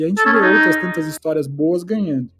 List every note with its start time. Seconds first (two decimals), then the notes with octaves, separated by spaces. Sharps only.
0.18 A4
0.26 C#4
0.33 G#4
0.41 D#4